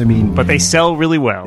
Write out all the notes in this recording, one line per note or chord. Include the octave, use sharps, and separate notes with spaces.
A#2
E2
G2
F2